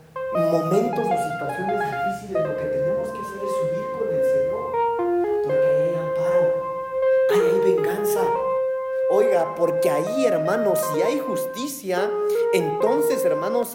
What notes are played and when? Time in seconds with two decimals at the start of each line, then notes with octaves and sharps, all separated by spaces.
0.16 C5
0.35 D#5
0.54 D#5
0.74 F5
0.93 G#5
1.11 F5
1.30 F5
1.49 G#5
1.69 F5
1.81 G#5
1.92 F5
2.35 D#5
2.45 C5
4.74 A#4
4.99 F4
5.24 G#4
5.49 C5
7.02 C5
7.30 G#4
7.40 A#4
7.77 G#4
7.98 G#4
8.16 A#4
8.35 C5
10.07 D#5
10.45 D#5
10.83 C5
10.94 A#4
11.05 C5
11.97 G#4
12.35 A#4
12.60 G#4
12.80 C5
12.86 A#4
13.12 C5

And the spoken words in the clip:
momentos o situaciones difíciles, lo que tenemos que hacer es subir con el Señor. Porque ahí hay amparo, ahí hay venganza. Oiga, porque ahí, hermanos, si hay justicia, entonces, hermanos